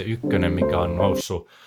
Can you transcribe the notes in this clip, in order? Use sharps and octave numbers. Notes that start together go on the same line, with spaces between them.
D3 G3 C4
D2 C5
C5
D3 G3 C4 C5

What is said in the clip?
ykkönen, mikä on noussut